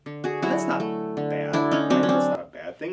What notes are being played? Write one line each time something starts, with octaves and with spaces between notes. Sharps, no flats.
D3
F#4 G#4
F#3 E4 F#4
A3
D3
D3 D4 E4
C#4 D#4
F#3 C4 D4
C#4
C4 D4